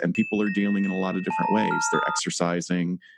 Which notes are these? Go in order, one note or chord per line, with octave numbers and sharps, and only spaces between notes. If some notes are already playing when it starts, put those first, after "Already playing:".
E7
A#6
E7
A5
A#5
F6
D#6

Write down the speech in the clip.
And people are dealing in a lot of different ways. They're exercising.